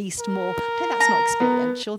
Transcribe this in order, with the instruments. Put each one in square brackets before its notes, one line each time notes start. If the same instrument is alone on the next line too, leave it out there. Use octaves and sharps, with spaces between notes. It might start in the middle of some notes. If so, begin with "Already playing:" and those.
[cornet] A#4
[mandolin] A#5
[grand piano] B3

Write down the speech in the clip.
East more? No, that's not experiential.